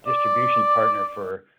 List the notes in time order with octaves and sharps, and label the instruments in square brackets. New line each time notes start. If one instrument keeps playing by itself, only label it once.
[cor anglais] D5